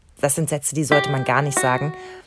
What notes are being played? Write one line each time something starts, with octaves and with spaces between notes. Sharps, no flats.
G4
F#4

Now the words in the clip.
das sind Sätze, die sollte man gar nicht sagen